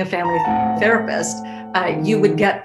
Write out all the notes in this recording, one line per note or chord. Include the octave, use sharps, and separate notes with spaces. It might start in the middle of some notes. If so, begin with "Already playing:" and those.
A#5
A5
A2 A3 C4 F#5
D#3 A#3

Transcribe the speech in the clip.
a family therapist uh, you would get